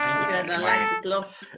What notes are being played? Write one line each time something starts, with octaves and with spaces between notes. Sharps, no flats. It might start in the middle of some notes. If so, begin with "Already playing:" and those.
Already playing: D4
A4